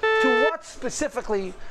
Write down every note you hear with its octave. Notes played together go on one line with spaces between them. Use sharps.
A4